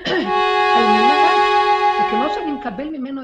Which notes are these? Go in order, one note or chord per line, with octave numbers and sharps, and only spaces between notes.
F#4 G#4